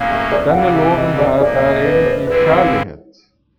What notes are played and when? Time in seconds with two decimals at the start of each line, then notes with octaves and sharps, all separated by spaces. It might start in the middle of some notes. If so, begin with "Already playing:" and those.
Already playing: A2 F#3 A#3 C#4 F5
0.11 E5
0.32 D5
0.48 F#5
0.53 C3 E3 G3 F5
0.75 E5
0.97 D#5
1.19 D5
1.41 A#2 F3 A#3 D5
1.55 E5
1.70 D#5
1.85 B4
2.05 C5
2.27 D3 G3 C4 E4 G#4 B4
2.50 F5